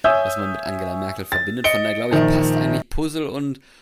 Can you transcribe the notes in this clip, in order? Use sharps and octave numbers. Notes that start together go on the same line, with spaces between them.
C#5 E5 G#5 D#6 E6 G6
A6
D#5 C#7 D7 G7
A#1 D#3 F3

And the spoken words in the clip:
was man mit Angela Merkel verbindet. Von daher glaube ich, passt eigentlich Puzzle und